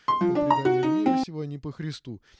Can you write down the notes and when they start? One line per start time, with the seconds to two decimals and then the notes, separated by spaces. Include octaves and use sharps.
0.08 C6
0.21 F3
0.35 D4
0.50 A#5
0.65 F#4
0.83 D#4
1.06 C4